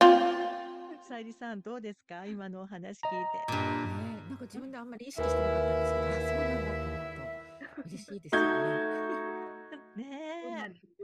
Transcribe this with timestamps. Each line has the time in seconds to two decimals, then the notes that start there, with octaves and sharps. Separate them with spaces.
0.01 C4 F4
3.03 D#5 A#5
3.48 G2 A#2
5.18 D#2 E4 A#4 B4 E5 G#5
8.32 A3 D#4 F#4 G6 G#6